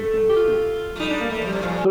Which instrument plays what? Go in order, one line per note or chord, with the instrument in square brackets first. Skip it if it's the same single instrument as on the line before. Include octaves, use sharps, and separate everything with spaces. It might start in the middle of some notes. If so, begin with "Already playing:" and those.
Already playing: [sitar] A3
[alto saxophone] G4
F4
[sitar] A3
[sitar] G3 [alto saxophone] D#4
[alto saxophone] D4
A#3
[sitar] G3 [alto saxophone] A3
[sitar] F3 [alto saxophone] G3
[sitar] C3
A2
[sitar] A#2 [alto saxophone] F3